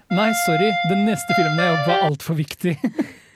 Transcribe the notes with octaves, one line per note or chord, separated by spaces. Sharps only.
F5
F5
D5
G4